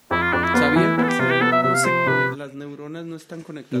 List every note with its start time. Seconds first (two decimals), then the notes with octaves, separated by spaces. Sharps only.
0.11 F2 E4
0.22 F4
0.33 F2 D4
0.44 E4
0.54 B3 F4
0.76 E3 E4
0.97 B3 E4
1.03 A4
1.08 G4
1.19 C3 F4
1.30 G4
1.41 B3 A4
1.52 E5
1.63 C3 E5
1.74 F5
1.84 F3 C5
2.06 C3 B4